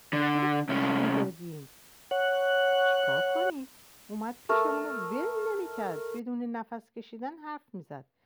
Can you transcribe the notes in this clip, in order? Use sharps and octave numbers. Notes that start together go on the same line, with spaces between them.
D3
C2 C#4
C#5 F#5 F#6
A3 A#4